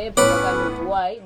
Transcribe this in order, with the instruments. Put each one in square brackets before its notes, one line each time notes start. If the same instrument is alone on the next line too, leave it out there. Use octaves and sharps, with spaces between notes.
[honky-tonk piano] A2 B3 [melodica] C#4 B4 [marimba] C#5 [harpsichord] F#5 B5 D6